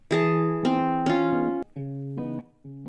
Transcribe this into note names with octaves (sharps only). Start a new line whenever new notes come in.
E3 G#4 A5
C4
C#4 F4